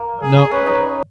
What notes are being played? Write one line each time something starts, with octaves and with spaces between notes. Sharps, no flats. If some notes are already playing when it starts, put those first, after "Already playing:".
Already playing: A#3
G#4
C#4 B4
D#4